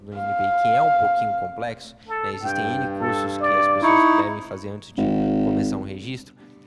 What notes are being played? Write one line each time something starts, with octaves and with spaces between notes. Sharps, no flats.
F5
A4
G2 G5
A4
D5
D#4 E4 C#6
G#1